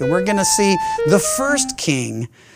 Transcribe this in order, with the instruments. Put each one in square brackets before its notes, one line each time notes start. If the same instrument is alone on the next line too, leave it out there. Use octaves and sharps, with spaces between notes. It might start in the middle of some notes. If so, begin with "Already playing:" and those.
[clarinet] B4
A5
A#4
D#5
C4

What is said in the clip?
And we're going to see the first king